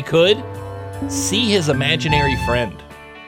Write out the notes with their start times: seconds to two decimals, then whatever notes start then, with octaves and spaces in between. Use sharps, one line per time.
0.25 G2
1.02 C#4
1.73 B2 G6
2.09 C2 F2 A#2 A5